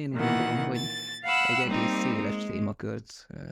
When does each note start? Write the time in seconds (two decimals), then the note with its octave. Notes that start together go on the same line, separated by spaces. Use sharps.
0.14 A#2 D#3 E3 F#5
0.75 A6
1.25 F5 F#5 B5 E6 F#6
1.65 G3 A#3 C4 D#4
2.19 G#3